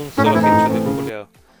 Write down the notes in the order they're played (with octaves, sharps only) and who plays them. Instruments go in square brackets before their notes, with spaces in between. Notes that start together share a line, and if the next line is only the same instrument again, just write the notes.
[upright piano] A2 [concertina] C#4
[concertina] D#4
[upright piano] E3 A3 C4 [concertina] E4
[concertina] D#4
[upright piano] A2
E3 A3 C4
C#3